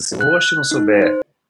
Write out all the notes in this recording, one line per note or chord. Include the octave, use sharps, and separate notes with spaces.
F#6
D#4
C5